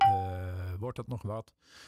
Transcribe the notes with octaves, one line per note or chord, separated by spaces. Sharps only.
G5